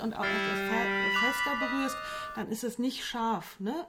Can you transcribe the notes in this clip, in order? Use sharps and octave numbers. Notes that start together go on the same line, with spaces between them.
G3 E4 F6 A6 C7
B5
D6 F#6 F7
D#5